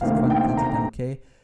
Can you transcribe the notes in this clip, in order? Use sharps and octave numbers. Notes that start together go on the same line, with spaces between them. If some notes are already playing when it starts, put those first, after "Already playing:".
D2 C3 D#3 A#3 F5
G5
A#5